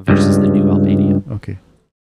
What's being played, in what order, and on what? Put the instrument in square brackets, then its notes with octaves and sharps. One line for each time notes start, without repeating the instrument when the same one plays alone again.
[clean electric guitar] C#2 G2